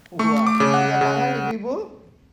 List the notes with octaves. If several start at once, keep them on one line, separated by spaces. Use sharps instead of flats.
A3 C#6
D6
C#3
F#5
C#3